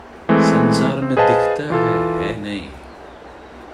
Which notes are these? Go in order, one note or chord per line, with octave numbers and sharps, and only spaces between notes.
E3 G#3 A3 C4
C4
G#4 B4 C5 D#5 F5 A5
E3 F4 A4